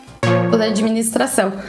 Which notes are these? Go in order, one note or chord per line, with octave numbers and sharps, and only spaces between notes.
A#2 F3 C#5